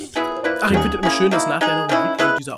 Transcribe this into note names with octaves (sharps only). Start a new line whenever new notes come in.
F#3 B3 E4 G#4
A#3 E4 B4
D#3 F#3 C#4 G#4
A#3 C#4 E4 G#4
D#3 A#3 E4
G#3 D#4 G#4
D#3 F#3 C#4 E4
G#3 B3 E4 B4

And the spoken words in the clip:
Ach, So. ich finde das immer schön, dass nach deiner Rubrik so dieser